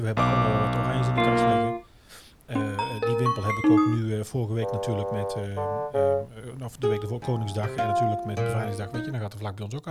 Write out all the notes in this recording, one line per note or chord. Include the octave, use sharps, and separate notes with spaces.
B1 D6
A#3 F4
C#4
A#5
A#4
C#6
C7
D#4
D#6
G2
D3
C#3
G#4
E2
C3
F4
A#2
A#3
D#4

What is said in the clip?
We hebben allemaal wel wat oranjes in de kast liggen. Eh, die wimpel heb ik ook nu vorige week natuurlijk met... eh, ehm, eh, of de week ervoor Koningsdag en natuurlijk met Bevrijdingsdag. Weet je, dan gaat de vlag bij ons ook Ja.